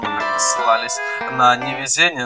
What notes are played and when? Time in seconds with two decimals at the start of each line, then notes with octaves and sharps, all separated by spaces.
0.03 G#2 D4 A#4 A5
0.20 C5 D5 E5 B5
0.56 B4 F5
0.97 G#4
1.21 A#3 G5
1.62 D4 F#5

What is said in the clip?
мы как-то ссылались на невезение.